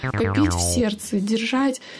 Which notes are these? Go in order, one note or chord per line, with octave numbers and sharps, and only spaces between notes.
C3
G#2
G2
G#2
F2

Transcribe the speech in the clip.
копить в сердце, держать